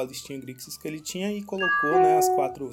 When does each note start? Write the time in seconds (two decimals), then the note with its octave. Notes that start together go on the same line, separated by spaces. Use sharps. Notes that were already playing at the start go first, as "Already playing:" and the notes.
1.58 D6 G#6 F7
1.91 F#4 F#5